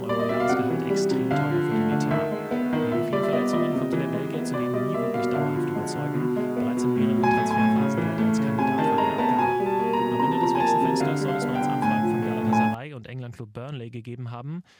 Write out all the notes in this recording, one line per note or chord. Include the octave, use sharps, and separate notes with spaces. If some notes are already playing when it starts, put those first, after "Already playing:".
Already playing: B2 G3
A#3 D5
D#5
B2 E5
F5
C3 F#5
E3
G3
C3
D3 F5
F3
A3
D3
D#3 E5
G#3
B3
D#3
A#2 E5
G3 D5
E5
B3 D#5
A#2 D#5
C3
E3
G#3
B3
B2 D5
G3 D#5
A#3 E5
B2 F5
D3 F5
F3
G#3
D3
B2
G#3
B3
B2
A2
F#3
G#5
A3
G#5
A2
C#3
E3
A3
C#3
C3 G#5
D#3 A5
G#3 A#5
B3 A5
B2 G#5
G3
A5
A#3
A#5
B2
C3 A#5
A5
F3 A#5
G#5
A#3 A5
C3
D3 F5
G3
F5
B3
G5
D3
A2 G#5
F3
A3
A2
G#5